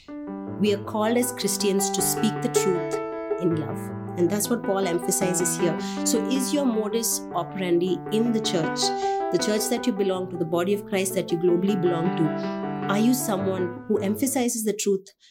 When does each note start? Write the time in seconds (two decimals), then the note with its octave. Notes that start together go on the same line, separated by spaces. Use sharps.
0.08 D4
0.27 G3
0.47 A2
0.66 A2
0.84 A2
1.03 G4
1.22 B3
1.42 G3
1.60 G3
1.79 G4
1.98 D3
2.17 D3
2.36 D3
2.56 A4
2.75 E4
2.93 A4
3.12 E4
3.31 A4
3.51 A2
3.69 G3
3.89 A2
4.07 G4
4.27 E3
4.45 B3
4.64 B3
4.83 B3
5.02 G4
5.21 E3
5.40 B3
5.59 G3
5.78 G3
5.97 D4
6.16 G3
6.35 G3
6.55 G3
6.73 G3
6.92 G3
7.12 D4
7.31 D3
7.49 D4
7.68 D3
7.87 D3
8.06 D3
8.25 A3
8.44 D3
8.63 B3
8.82 G4
9.02 G4
9.20 E4
9.39 B3
9.58 G4
9.77 B3
9.96 G4
10.15 B2
10.34 G4
10.54 B2
10.73 A3
10.92 B2
11.10 A3
11.29 G4
11.48 A3
11.68 D3
11.86 D3
12.05 G3
12.25 E4
12.43 G3
12.63 D3
12.82 D3
13.01 D3
13.20 E4
13.39 A2
13.58 B3
13.77 B3
13.96 A2
14.15 A2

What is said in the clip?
We are called as Christians to speak the truth in love. And that's what Paul emphasizes here. So is your modus operandi in the church, the church that you belong to, the body of Christ that you globally belong to, are you someone who emphasizes the truth